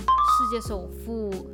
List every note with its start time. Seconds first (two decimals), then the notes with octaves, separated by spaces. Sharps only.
0.08 C6
0.18 D6
0.28 D#6